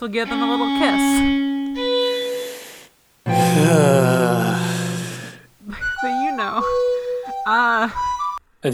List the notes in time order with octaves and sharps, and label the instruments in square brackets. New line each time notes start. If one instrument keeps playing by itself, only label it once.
[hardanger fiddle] C#4
B4
[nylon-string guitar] B2 F3 G5
[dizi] F#6
G5
C#6
B4
G5
F#6
B5
D6